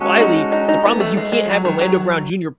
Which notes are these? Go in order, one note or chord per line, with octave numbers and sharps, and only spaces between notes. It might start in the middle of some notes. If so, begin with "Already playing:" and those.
Already playing: G#3 C#4 F#4 A4
D#4
D#4
D#4
B3
A3
G#3
G#3
F#3
D#3
F#3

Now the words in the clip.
Wiley. The problem is you can't have Orlando Brown Jr.